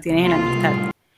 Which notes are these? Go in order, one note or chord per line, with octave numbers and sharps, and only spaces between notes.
C2
A#3 F4
C3
G3
A2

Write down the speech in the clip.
tienes en amistad.